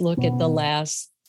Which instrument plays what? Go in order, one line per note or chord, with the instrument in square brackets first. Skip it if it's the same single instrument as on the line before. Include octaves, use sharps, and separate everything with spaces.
[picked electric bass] B2 B3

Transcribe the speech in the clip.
look at the last